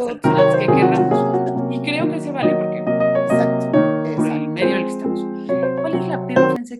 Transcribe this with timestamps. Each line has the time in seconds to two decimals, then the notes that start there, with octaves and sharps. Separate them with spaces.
0.24 C3 D#3 F#3 C4 A#4
0.38 C#5
0.53 C5
0.68 C3 D#3 F#3 C4 G#4
0.82 F#4
0.93 F4
0.97 F#4
1.11 C3 F#3 A#3 C#4 G#4
1.33 F#4
1.55 C3 F#3 A#3 C#4
1.99 D#3 F#3 A#3 D#4
2.42 D#3 F#3 A#3 D#4 D#5
2.86 C3 F#3 A#3 D#5
3.00 D#5
3.15 C#5
3.30 C3 F#3 A#3 D#5
3.73 D#3 A#3 D#4 C#5
4.17 D#3 A#3 D#4
4.61 F3 G#3 C4 C5
5.04 F3 G#3 C4
5.49 C3 F#3 C4 C#5
5.63 C5
5.78 C#5
5.92 C3 F#3 C4
6.36 D#3 F#3 C4 C5